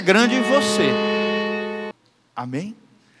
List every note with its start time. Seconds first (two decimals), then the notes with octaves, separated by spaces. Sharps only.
0.20 G#3 F#4 A4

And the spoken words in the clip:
grande em você. Amém?